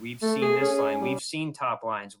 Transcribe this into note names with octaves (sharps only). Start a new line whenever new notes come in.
A3
G#4
C#4
G3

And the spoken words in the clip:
We've seen this line. We've seen top lines.